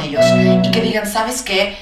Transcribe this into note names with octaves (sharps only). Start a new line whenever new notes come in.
B2 F#3 E5